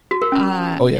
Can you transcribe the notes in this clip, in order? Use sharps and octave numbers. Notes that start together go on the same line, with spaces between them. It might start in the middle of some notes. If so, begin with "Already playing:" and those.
F#4
A#4
C#4